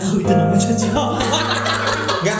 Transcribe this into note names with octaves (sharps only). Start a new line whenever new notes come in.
G#2 A#3